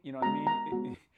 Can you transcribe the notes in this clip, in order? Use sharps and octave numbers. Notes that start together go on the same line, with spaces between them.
G#3 B3 F#4 A#5
A#5
G#3 B3 F#4